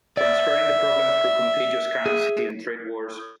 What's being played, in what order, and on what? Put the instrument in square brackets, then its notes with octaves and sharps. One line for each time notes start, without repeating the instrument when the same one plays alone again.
[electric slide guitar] D5 [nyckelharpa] E5
[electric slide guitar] G#4